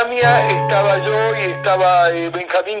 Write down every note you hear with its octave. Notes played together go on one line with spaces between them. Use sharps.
C#3 A4 C#5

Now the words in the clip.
AMIA estaba yo y estaba eh, Benjamín